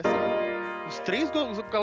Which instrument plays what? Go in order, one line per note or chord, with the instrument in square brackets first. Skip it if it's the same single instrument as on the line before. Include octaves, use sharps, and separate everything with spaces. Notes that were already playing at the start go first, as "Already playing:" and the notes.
[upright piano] G3 A#3 F4 A#4 D#5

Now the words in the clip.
assim. Os três gols- o